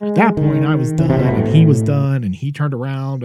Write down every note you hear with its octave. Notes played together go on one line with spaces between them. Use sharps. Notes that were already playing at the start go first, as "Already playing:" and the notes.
Already playing: G#3
D#3
E3
C3
B2
A2